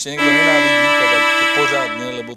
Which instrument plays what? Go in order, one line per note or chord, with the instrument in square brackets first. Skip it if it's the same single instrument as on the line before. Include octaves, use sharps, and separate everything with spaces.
[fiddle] D4 [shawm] E4